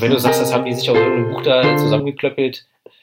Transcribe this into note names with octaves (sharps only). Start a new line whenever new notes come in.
B2
C3 A#4 D#5 G#5
F4 A4 C5
D3 F4 A4 C5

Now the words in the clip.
wenn du sagst, das haben die sich aus irgendeinem Buch da zusammengeklöppelt,